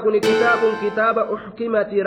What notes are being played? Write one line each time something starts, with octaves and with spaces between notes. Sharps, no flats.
A4 C5 F#5 G5